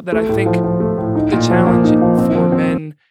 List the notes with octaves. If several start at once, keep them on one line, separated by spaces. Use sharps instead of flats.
A3
A2
F3
F3
A3
A2
D#4
A#2
F3
A#3
D#4
F3
C4
F3
C4